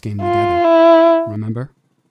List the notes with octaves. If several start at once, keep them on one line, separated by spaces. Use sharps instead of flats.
F4
E4